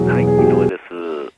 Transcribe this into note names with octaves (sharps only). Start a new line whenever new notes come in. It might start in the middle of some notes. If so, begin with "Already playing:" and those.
Already playing: E2 B2 F#3 G#4
E2
G#4
B2 G4